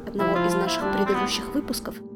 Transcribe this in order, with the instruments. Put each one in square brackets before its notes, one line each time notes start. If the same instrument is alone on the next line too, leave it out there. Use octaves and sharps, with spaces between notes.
[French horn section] F3 [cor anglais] E4
[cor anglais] F4
F4
E4
[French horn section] G3 [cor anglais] D4
[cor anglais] C4
B3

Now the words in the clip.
одного из наших предыдущих выпусков